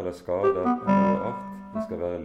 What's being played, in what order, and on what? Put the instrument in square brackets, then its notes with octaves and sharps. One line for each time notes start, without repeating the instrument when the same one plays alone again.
[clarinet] G4
B3
G3
A3